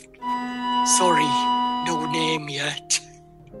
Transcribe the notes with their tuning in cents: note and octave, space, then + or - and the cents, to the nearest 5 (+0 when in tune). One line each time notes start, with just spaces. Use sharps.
B3 +0 B5 -15